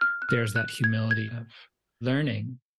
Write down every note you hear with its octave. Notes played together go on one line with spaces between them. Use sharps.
F6
F#6
F6
F#6
G#6
G#6